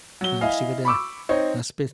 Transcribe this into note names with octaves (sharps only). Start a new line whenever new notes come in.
F#3 G7
E4 D#5 F5 G#5
B5 C#6 D6 E6
C4 D#4 C#5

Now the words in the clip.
nám přivede naspět